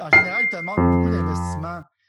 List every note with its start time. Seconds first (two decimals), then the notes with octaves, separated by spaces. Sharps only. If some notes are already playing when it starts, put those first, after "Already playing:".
0.13 C7
0.77 F2